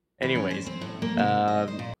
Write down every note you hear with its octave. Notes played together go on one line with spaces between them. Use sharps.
E3
C#4
C5
C4
A2
A#3
C3
D#5
C5
A#2